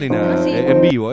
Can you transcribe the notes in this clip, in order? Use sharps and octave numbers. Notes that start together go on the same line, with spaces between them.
F3 C4 D#4
F3 C4 D#4